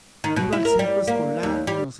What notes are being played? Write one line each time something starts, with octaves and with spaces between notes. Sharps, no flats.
D#3
B2
E4
A#4
G3
A#3
D#2
G3